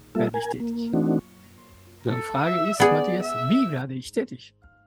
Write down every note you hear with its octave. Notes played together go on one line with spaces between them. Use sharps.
G3 A#3 F4 A4 E5
A#4 G#5
A#3
E3 A3 C4 D4 D#4 F#4
A4
E5
B3 G#4 D5
E5